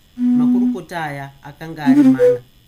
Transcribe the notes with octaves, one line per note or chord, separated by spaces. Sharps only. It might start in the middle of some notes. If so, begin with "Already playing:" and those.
B3
C4
D4
C4
B4